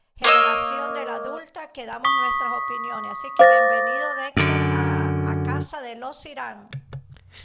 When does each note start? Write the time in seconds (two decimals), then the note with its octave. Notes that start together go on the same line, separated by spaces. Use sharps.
0.24 A#3 C#5 D#5 E6
2.05 C#6 D#6 B6
3.39 C5 F5 D6 A6 A#6
4.37 F#2 D3